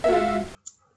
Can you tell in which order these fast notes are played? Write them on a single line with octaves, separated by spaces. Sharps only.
E5 F#4 F4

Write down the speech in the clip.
ehm,